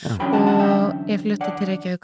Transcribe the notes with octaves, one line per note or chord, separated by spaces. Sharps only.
E2 D3 F#3 C#4 G5 B5
F#5 A5
F#5 A5
E5 G5
D5 F#5